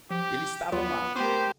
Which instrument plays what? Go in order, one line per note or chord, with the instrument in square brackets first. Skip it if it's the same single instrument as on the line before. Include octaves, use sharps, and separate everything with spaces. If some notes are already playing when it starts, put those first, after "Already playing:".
[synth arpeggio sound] F3 [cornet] G4
[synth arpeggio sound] D#2 F#3 F4 [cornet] B3
[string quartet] A3 G4 A#4 [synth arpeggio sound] B3 C#6 D#7 [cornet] C5